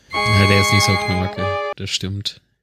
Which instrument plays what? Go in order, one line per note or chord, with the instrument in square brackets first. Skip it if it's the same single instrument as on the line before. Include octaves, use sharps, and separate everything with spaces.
[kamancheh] G#3 G#5 [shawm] C#6 [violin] C7
[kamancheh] G#4 D5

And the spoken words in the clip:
Na, der ist nicht so knorke, das stimmt.